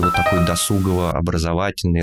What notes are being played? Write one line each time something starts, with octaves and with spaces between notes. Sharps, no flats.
E6
G5
D#5
D#6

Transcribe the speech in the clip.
вот такой досугово-образовательной,